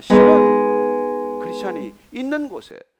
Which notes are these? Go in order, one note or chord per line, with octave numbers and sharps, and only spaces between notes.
G#3 B3 D#4